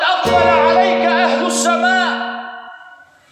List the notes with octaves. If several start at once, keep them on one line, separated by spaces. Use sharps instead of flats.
A#3 A#4 C#5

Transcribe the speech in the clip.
أقبل عليك أهل السماء.